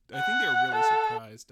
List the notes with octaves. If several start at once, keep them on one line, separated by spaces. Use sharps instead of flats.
F#5
A4